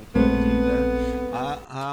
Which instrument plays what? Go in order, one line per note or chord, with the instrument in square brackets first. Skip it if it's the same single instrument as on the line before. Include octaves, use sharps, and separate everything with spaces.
[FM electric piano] A#1 G#3 [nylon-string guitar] A3 C4 [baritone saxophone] B3